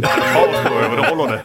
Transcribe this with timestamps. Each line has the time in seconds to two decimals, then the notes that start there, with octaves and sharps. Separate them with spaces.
0.05 C5 G#5
0.21 C5 D#5
0.37 G#4 A4
0.53 C#5 D#5
0.70 G#5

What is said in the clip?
Ja, ha oss på øret. Det holder, det.